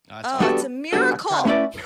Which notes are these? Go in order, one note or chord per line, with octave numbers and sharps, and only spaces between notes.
G3 B3 D4 F#4 A4
G3 B3 D4 F#4 A4
A3 C#4 E4 B4 D5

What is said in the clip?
Oh, that's Oh, it's a miracle. kind